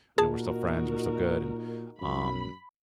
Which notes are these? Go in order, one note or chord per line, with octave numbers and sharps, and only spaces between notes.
A#2 D#4 F#4 G#4 A#4 A5
F#2 B5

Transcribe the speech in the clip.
You know, we're still friends we're still good. And um,